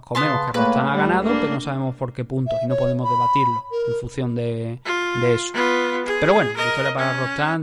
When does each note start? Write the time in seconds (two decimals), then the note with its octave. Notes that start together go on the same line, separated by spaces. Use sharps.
0.15 C#3 B3 A5 C6
0.54 A2 A#3 G#4 B4
0.94 C#2 G3
1.24 A#3 D4
2.47 E5
2.69 C#5
3.04 B5
3.71 A#4
4.86 F4
5.54 B3 F4
6.06 G#4
6.56 A#4 D#5
6.98 C#4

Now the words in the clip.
comemos que Rostan ha ganado, pero no sabemos por qué puntos y no podemos debatirlo en función de, de eso. Pero bueno, victoria para Rostan,